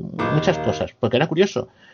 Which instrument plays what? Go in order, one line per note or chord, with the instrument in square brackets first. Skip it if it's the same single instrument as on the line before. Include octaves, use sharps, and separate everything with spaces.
[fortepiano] A#1 D6 [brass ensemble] D#2 A#3 D#4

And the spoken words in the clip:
muchas cosas, porque era curioso,